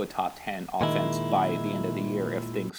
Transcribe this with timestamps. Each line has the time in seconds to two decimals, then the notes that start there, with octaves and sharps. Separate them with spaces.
0.81 A#2 D#3 G#3 E4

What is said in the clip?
a top 10 offense by the end of the year if things